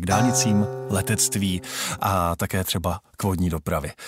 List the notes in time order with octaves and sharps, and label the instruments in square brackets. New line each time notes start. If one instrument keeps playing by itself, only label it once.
[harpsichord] C3 C#4 F#4